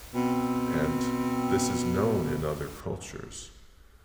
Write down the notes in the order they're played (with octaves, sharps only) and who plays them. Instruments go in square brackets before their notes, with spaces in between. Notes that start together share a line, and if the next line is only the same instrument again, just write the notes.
[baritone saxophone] B2 [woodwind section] C4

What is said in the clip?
And this is known in other cultures.